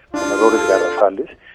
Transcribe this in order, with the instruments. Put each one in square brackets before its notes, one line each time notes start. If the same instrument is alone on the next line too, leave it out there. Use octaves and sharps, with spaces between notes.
[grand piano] D4 [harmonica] F4
[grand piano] A4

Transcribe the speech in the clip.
con errores garrafales,